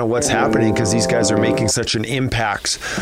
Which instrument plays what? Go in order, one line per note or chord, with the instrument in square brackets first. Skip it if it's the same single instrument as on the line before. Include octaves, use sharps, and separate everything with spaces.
[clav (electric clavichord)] D3
C3
A#2
[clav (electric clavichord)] A2 [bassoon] C3
[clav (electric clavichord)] F2
G2
G2
F2